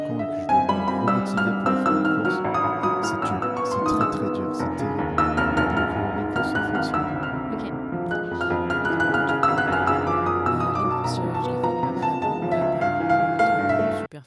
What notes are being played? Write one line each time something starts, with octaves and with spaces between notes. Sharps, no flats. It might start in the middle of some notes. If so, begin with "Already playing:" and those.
Already playing: D3 D#5
D3
E5
D3
C4 G#5
G3 B5
C4 B5
G3 E6
G3
F6
G3
C4 E6
D#3 E6
D#3 F6
F#3 F6
A1
D#6
A1
F#3 D#6
A2 F6
A1 E6
B3 E6
C#6
B3
C6
D#3 D#6
G#3 E6
B3
D#3
F1
C#3
D#2
D#2 E6
F1 F6
F1 F6
G#2 F6
G#2
G#2
G#1 F6
G#2 F#6
G#1 F6
D2 E6
C3
F6
C3
A3
C3
F3
G#3 F#6
F2
F6
F2
C#3 F6
F#6
E3
F#6
C#3 F6
C#3 F6
E6
G#1
F#6
F#2 F6
C#3 E6
F3 D6
F#2 D#6
B2 E6
D#6
B1
D6
F#3
A5
B1 A#5
F#3
A5
B3
F3 A#5
C3 A#5
C3 A5
G#3 A5
F3
E5
C#2
G2 F5
E3
F5
E3
A3 F5
G2
E5
A3